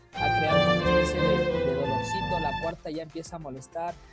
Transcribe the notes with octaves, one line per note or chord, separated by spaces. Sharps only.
A1 G2 F3 G5
E2 D3 F3 D5
D2 D3 F3 C5
D2 D3 F3 C5
E2 C3 E3 B4
A1 A2 E3 A5
G1 F2 D3 F3